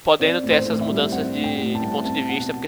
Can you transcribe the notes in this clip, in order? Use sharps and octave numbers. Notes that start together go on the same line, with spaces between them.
C4 D5
A2
C5
A2
E5
G3
C4 F#5
A2
G5
A2
A5
G3
C4 A5
B2 F#5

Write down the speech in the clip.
podendo ter essas mudanças de, de ponto de vista, porque